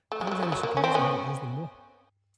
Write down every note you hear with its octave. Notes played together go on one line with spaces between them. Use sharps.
A3
G#3
G3
F#3
F3
F#3
A#3
C#4
C4
B3 C#4